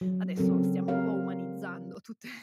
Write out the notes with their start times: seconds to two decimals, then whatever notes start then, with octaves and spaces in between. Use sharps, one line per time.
0.01 F#3
0.37 C#3 F#3 C4 A4 A#4
0.88 C4 G4 A#4 C#5 F5